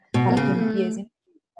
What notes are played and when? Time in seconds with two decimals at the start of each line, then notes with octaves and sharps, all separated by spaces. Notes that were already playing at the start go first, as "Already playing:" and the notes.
0.14 B2
0.37 C#3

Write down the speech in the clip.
para que empiecen